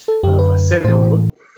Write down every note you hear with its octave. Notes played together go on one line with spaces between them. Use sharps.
A4
F#2 D3 G4
B4
A2 E3 C5